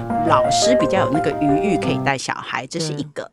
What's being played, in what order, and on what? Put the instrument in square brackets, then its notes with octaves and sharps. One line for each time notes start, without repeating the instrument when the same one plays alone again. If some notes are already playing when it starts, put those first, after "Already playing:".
Already playing: [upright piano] A#2
[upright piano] A#3 [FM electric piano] F5
[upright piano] A#2 [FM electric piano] D#5
[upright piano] A#3 [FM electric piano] F5
[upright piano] G4 [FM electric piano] D#5
[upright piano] A#3 [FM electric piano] C5
[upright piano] A#2 [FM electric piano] C5
[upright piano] G4 [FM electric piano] F5
[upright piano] D#4
G4
G3
C3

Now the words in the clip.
老师比较有那个余裕可以带小孩，这是一个。